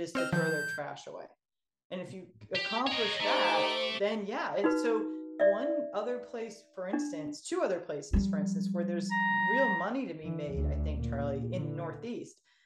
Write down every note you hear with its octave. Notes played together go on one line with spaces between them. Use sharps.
C4 C5 D#5 F6
D#3 F3 G6
G4
A#4 C#5 D#5
A3 D#4 G4 C5 D6
D#4 F#4 B4
D5 E5
D4
F3 G3
A#5
E3
D2
A#2
D3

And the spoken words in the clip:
is to throw their trash away. And if you accomplish that, then yeah. And so one other place, for instance, two other places, for instance, where there's real money to be made, I think, Charlie, in Northeast,